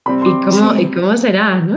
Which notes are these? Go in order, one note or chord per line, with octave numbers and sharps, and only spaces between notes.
C3 G3 C4 B5
C6
D6